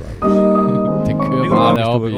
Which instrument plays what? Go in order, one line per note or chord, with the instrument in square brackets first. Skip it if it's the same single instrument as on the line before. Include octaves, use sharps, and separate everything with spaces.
[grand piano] G3 A#3 D#4 D#5 D#6
D#5 D#6
D#3 G#3 C4
C#5 C#6
F3 A#3 D#4 C5 C6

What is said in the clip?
rivals. Den kører Det kan du bare bare, hvis deroppe du, i...